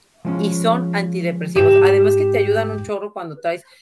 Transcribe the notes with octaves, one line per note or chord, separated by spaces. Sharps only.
F3 G#3 C#4
D#2 G#2 G4 E7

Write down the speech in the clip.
Y son antidepresivos. Además que te ayudan un chorro cuando traes